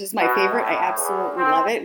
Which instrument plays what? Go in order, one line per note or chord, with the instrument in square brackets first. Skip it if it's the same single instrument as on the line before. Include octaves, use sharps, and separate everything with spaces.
[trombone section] B2
A2
E2
C4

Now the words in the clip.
is my favorite. I absolutely love it.